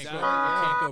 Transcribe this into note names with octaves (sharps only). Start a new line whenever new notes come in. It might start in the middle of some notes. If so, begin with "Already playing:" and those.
C#4 B4 D#5